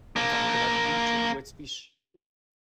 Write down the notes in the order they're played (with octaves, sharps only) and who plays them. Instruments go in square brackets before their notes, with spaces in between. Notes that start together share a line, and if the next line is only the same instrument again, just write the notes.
[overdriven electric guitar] A#3 D4